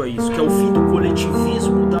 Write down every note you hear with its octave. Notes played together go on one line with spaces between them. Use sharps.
A#3
G3
E2
E3
A#3
G3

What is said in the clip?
a isso, que é o fim do coletivismo da